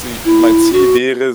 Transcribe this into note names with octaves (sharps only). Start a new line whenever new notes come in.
E4
F#4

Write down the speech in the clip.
sie mein Ziel wäre,